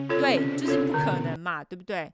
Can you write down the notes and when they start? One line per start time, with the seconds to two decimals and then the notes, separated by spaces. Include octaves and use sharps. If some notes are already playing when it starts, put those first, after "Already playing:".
Already playing: C#3 C#4
0.09 C3 C4 F4 A4 C#5
0.37 D3 C#4 D4
0.66 C#3 C#4 F4 A4 C#5
0.94 B2 D3 B3